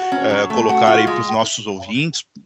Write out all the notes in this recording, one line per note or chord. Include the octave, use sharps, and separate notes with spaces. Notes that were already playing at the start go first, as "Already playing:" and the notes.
Already playing: F#4
C#4
F#3
A3
F#4
F4
G#3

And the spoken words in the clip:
uh, colocar aí para os nossos ouvintes